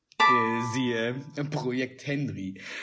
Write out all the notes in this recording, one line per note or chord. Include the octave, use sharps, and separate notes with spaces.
A5 B5 D6